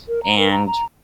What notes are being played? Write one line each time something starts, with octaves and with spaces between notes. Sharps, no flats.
A#4
A#5
A#4
A#5
A#5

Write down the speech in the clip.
and